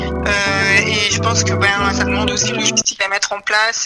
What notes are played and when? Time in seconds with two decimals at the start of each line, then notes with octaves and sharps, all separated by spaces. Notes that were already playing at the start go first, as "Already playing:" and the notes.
Already playing: D2 C#3 E3 G3 B3 F#4
0.46 F#2 D3 A3 D4
0.62 F#4
0.78 F#4
0.94 A4
1.10 G2 E3 A3 G4
1.43 F#4
1.76 E2 C#3 G3 B3 A4
1.98 B4
2.19 B4
2.41 B2 A3 B4
2.58 D4